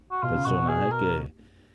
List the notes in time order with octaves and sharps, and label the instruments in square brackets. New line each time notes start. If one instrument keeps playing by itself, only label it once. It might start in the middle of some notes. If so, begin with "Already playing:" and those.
[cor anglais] F#4
[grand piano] B2 [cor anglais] F4
[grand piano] C#3
[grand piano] B2 [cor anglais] F#4
[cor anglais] G#4
A#4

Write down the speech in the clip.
personajes que,